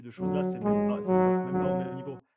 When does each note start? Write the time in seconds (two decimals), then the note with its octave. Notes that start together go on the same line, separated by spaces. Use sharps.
0.19 F2 D3 F#3
0.63 A1 G#2 G#3
1.07 G#1 G#2 F#3
1.51 G#1 F#2 D3 F#3